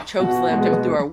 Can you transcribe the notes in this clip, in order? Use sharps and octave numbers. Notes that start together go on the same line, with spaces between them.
B2 F#4
G#3 B3